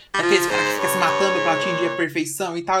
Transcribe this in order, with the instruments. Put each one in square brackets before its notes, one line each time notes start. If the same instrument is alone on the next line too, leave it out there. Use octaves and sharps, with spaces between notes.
[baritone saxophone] G3
[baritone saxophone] F3 [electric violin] F4
[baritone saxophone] G#2 [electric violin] C5
[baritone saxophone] G2 [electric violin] C#5
[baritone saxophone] G2
G#2
A#2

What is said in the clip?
Daqueles caras que ficam se matando pra atingir a perfeição e tal.